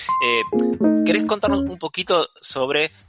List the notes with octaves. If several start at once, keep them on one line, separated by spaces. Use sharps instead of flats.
C6
A#3 C4 F4 G#4
A3 D#4
E2 C#4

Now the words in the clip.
Eh, ¿Querés contarnos un poquito sobre